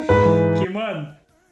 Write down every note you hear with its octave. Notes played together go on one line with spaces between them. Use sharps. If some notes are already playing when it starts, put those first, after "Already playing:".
Already playing: D#4
G#2 B4
E3